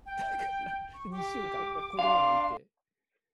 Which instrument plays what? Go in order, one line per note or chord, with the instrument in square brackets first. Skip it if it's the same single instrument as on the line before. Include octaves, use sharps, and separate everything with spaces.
[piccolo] G5
C#6
[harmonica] G4 [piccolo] D6
[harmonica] D4 C6 [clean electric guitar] F5